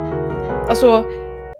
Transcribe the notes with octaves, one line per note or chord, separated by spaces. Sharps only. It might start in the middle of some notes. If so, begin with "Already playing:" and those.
Already playing: D#2 E4 G#4
C#3 F#4 A#4
B1 F#4 A#4
B1 G#4 B4
F#4 A#4